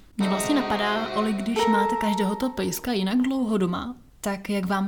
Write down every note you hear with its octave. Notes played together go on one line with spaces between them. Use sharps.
C3 G#3 D#4 F#4 A4 A#5
A4 A#4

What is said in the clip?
Mně vlastně napadá, Oli, když máte každého to pejska jinak dlouho doma, tak jak vám